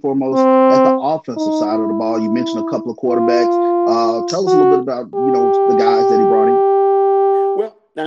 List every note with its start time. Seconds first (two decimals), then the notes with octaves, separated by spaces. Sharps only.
0.33 C4
1.37 D#4
1.71 E4
3.09 F4
4.47 F#4
5.15 G4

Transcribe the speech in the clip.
foremost at the offensive side of the ball. You mentioned a couple of quarterbacks. Uh, tell us a little bit about you know the guys that he brought in. Well, now